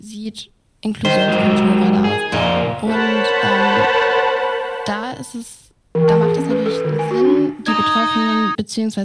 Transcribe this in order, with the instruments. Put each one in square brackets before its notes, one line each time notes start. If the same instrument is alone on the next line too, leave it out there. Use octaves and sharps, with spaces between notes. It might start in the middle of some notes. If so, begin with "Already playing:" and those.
[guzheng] D#3 [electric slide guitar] C5
[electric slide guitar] F#3 G#3 F#4
G#4
[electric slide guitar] F2 D#4 [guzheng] A#2
[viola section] A#4 C5 C#5 F#5 A5 B5
[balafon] E3
A5
G#4
C#4
B4
A4
D#3
G#5
F#4
D4
[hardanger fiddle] D#4 [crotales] D#6 G#6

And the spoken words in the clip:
sieht Inklusionskultur gerade aus. Und ähm, da ist es da macht es natürlich Sinn, die Betroffenen bzw.